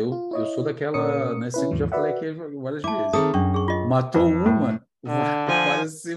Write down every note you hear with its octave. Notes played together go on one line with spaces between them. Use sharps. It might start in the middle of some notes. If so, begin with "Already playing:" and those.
F4
E4 C#5 D#5
A#2 C#4 A#4 C#5 D#6 C#7
C#4 E4 B4
D#2 G#2 E3 F#3
F#4 B4 D5 E5 F#5
E4 A5 D6
D#3 C4 G#4 A4 D#6
F#2 C#4 D4 C#6
G#4 C#6
F4 D#5
F2
A2
D3
F3 G#5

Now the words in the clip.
eu, eu sou daquela, né? Sempre já falei aqui várias vezes. Matou uma, vai aparecer